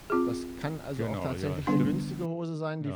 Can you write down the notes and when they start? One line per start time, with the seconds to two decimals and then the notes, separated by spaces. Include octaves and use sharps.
0.10 C4 F4 G#4
1.67 D3 G3 B3 D4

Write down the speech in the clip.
Das kann also genau, auch tatsächlich ja, eine günstige Hose sein, die ja.